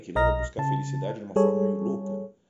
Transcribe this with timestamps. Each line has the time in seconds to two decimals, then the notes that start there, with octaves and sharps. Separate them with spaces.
0.16 B1 D#5 A#5 F6 A#6
0.58 C#3 A5
1.36 G3 G#4 A4 C#5